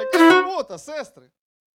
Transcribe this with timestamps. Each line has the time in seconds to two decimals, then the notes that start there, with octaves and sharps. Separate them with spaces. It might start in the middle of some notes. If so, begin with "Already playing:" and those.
Already playing: C5
0.13 F#4
0.18 E4
0.30 F#4